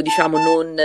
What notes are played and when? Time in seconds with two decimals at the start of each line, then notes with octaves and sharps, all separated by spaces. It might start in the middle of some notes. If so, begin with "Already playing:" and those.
0.07 A5
0.34 A5